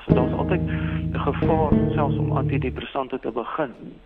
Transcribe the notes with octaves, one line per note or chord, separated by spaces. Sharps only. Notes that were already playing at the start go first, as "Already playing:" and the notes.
A1 E2 D#3 G#3
F#1 C2 D#3
D2 A2 D#3 A3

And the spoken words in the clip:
So daar's altyd 'n gevaar selfs om antidepressante te begin.